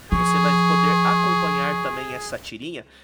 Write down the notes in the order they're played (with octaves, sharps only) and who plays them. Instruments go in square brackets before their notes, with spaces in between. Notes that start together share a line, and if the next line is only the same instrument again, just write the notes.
[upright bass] F3 [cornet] G#4 [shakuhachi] C#6